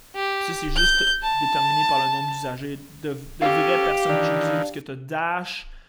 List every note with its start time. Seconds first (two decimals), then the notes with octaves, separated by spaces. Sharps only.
0.15 G4
0.76 G6
1.23 A5
3.42 C#4 G4 A4 F5
4.09 D#3 E3 D4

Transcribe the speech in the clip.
puis ça, c'est juste déterminé par le nombre d'usagers, de, de, vraies personnes qui l'utilisent. Parce que tu as Dash,